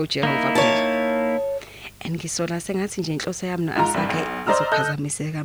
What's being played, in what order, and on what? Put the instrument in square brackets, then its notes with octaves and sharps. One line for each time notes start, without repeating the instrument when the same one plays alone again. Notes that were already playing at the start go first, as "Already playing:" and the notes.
[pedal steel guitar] A#3 D#4 E4
[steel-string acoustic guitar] C#5 A5
[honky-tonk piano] G#2 F4 A#5
C2 G2
B1
C5 D5 D#5 A#5 E6 F6
A4 D#5 F#6 G6